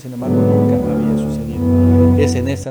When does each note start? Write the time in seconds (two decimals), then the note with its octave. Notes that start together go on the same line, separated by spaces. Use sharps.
0.22 G#2 D3 F#3 A3 B3
0.79 D2 A2
1.52 F#1 F#2 E3 B3